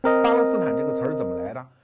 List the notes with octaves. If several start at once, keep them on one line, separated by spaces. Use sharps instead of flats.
C4 A#4 D#5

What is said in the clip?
巴勒斯坦这个词儿怎么来的？